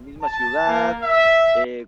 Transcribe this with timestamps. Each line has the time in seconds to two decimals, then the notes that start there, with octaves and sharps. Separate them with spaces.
0.22 A5
0.66 A#3
1.02 E5